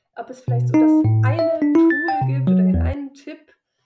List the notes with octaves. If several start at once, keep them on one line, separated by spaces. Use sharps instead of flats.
B2
D#4
A2
E5
D4
E4
A6
G5
C3
F#3
E2